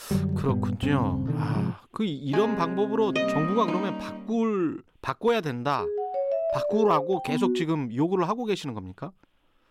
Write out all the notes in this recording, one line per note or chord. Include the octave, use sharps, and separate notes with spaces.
F#2 D3 F#3 G3
G2 A#2 G3 B3
D#1 G2 C#3 C4
B2 D3 D#3
C3 F3 G#3
C3 G#3
G3 A#3 C#4 D#5
D#4
G#4
F#5
C#5
E5
D5
G#4
C5
G5
B3
F#4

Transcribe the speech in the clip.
그렇군요. 아, 그 이런 방법으로 정부가 그러면 바꿀 바꿔야 된다. 바꾸라고 계속 지금 요구를 하고 계시는 겁니까?